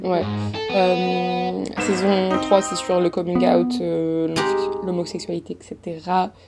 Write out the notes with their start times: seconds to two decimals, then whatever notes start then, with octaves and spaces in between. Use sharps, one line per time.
0.22 G#2
0.55 A4
0.70 B3
1.77 G#1 G#2 B3 E7
2.30 C4 D#4
3.35 B3
4.36 G#3 D#4 G4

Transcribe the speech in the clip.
Ouais. Euh, saison 3, c'est sur le coming out, euh, l'homosexu- l'homosexualité, etc.